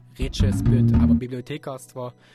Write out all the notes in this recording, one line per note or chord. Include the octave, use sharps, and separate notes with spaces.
E4
G2 F#3
A1
A#2 D3
D#2 B3